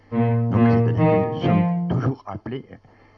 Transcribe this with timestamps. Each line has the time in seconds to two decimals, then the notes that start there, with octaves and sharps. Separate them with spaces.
0.12 A#2
0.55 A#2
0.98 D#3
1.41 F3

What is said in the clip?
Donc, c'est-à-dire que nous sommes toujours appelés